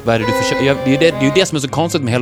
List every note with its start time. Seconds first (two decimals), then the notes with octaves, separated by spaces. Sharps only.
0.21 C4 B4
0.70 C4 D5
1.10 G#3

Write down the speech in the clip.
Vad är det du försöker... Ja, det, är ju det, det är ju det som är så konstigt med hela